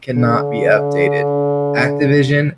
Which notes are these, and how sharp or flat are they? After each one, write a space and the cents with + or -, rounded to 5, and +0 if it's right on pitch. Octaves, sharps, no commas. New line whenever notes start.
D3 -45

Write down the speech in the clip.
cannot be updated. Activision